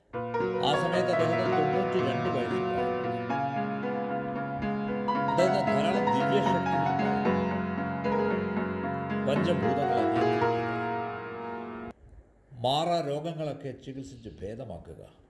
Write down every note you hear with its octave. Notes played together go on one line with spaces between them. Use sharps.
A#2 B4
A#4
F#3
B4
B3
C#5
A#2 D#5
E5
A#2
E5
F#3
F#5
B3
A#2
A#2
F#3
B3
A#2
C#3 G#5
G#3
B3
C#3
C#3
G#3
B3
B5
C#3
A#5
C#3 E5
F#5
G#3 E5
B3
A#5
C#3
F#2 A#5
G#5
C#3
F#5
G#3
F#5
F#2 B4
F#2
C#3
G#3 B4
A#4
G#4
F#2 A#4
F#2
C#3
G#3
F#2
A#3 G#4
F#4
A#3
E4
F#4
A#2
G#4
A#2 A#4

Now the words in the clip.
ആ സമയത്ത് അദ്ദേഹത്തിന് തൊണ്ണൂറ്റി രണ്ട് വയസ്സ് പ്രായമുണ്ട്. അദ്ദേഹത്തിന് ധാരാളം ദിവ്യശക്തികളുണ്ടായിരുന്നു പഞ്ചഭൂതങ്ങളെ നിയന്ത്രിക്കുക മാറാ രോഗങ്ങളൊക്കെ ചികിത്സിച്ച് ഭേദമാക്കുക.